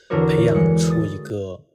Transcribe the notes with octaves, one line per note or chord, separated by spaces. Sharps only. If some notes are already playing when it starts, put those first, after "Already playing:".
E2 D3 D4 F#4 A#4 C#5
E3 G#3 C#7
D#6 A6